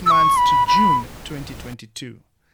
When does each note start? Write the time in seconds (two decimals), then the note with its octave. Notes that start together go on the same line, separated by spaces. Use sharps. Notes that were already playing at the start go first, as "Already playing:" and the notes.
0.06 E6
0.11 C#6
0.37 B5
0.68 B5